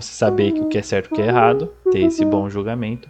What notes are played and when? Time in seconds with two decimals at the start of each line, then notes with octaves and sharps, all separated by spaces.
0.26 F#4
0.40 E4
0.53 D#4
1.11 D#4
1.19 E4
1.30 F#4
1.41 G#4
1.85 F#4
2.02 E4
2.18 D#4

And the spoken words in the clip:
você saber o que é certo e o que é errado, ter esse bom julgamento,